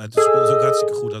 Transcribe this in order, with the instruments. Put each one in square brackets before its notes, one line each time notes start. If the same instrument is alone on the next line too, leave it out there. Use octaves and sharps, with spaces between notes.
[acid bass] G#4 [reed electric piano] A4 [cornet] D#5 [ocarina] E6